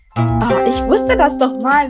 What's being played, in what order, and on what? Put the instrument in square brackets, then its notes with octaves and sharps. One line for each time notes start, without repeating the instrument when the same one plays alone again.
[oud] A#2 E4
C4 G4